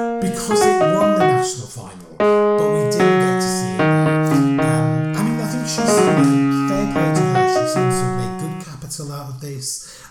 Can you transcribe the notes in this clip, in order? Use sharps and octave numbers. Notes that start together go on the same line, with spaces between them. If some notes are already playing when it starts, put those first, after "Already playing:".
Already playing: A#3
G#4
F#4
D#4
D#4
F#4
G#3
F#3
D#3
D#3
C#3
D#3
A#3
G#3
F#3
D#3
C#3
D#3
F#3
F#4
D#4
F#3